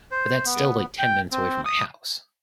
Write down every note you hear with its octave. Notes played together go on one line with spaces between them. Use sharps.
C5
B3
G5
C4
D#6